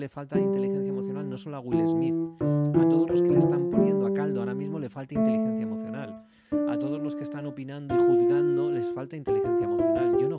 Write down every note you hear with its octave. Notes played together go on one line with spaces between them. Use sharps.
G3
E3
D3
E3
F3
D3
E3
F3
A3
G3
A3
D4
F4
G4
F4
F4
E4
F4
G4